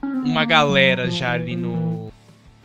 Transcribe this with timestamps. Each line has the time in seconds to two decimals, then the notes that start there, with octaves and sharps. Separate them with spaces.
0.03 C#4
0.14 C4
0.24 B3
0.35 A#3
0.69 F#3
1.04 F3
1.28 E3
1.51 F3
1.74 E3